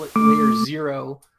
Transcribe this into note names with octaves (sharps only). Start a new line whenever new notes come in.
A3 D6